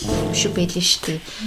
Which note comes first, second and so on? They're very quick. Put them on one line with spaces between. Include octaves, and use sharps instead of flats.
G#2 A3 F3 D#3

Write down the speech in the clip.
юм шиг байлээ шүү дээ.